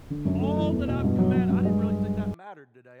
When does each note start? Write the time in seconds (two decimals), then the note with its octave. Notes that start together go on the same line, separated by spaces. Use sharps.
0.10 D3
0.25 F#2
0.41 A3
0.57 E3
0.72 E2
0.88 B2
1.04 G2
1.18 F#3
1.34 F#3
1.49 G2
1.65 G#3